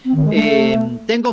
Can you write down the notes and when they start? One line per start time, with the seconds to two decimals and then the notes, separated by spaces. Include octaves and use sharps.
0.05 C4
0.14 D#3
0.24 G#3
0.33 A3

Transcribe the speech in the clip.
Eh, tengo